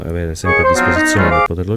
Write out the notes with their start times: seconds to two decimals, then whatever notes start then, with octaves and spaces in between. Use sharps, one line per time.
0.45 D#2 G#4 C#6
0.63 C5
0.75 F3 F#3 B3 C4 D#4 F4
0.95 D#4
1.16 G#2 C3 G3 A3 C#4 F4
1.30 G#4 C5 F5 D6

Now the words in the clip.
avere sempre a disposizione per poterlo